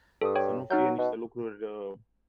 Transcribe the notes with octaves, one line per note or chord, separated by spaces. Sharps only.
G2 A4 D#6
C#5 G5
F#3 D#4 F6 G6
B2